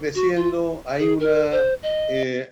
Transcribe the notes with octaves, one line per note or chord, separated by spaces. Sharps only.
F#4
F4
G#4
A#4
C5
D#5